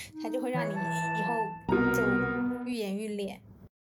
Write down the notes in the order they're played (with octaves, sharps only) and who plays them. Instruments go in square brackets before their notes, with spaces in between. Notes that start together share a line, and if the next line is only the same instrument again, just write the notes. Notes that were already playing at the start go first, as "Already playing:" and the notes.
[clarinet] D#4
[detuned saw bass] E3 [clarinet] C#5
[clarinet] A5
[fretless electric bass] C2 [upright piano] B2 A#5 [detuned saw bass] B3 [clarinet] A#4